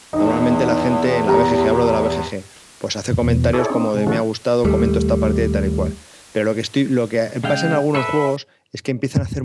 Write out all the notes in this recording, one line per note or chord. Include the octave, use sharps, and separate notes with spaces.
E2 D#4
G4 A#5
E2 B2
E4 G#4 A4 C#5 D5
C4 C#4 D#4
C3 G#3
D#3 E3 C#4 F#4 A4
D#2 G3 A3
C#3 G#3 F5 G5
A4 B4 E5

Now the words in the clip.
normalmente la gente en la BGG, hablo de la BGG, pues hace comentarios como de me ha gustado, comento esta partida y tal y cual. Pero lo que, estoy, lo que pasa en algunos juegos es que empiezan a hacer